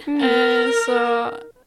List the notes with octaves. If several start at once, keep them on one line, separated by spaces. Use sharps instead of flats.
A#4